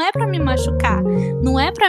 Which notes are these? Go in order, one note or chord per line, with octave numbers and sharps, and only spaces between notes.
C#3 C#5
D#2 C#5
C5
A#4
D#2 C5
F#3
G#4
C#3 A#4
D#2